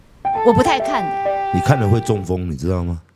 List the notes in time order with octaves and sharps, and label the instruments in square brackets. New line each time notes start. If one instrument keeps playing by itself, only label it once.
[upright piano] G5
[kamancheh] A4 [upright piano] A5
[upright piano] A5
G5
[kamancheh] G4 [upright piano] E5
[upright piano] D5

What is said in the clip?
我不太看的，你看了会中风，你知道吗？